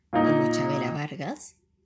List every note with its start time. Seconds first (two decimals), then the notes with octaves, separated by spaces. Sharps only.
0.13 A#2 A#3 D#4